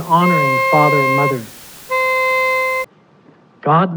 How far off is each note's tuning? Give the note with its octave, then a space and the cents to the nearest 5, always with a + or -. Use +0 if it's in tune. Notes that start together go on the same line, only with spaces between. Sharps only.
C5 +30
C5 -15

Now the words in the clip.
honoring father and mother, God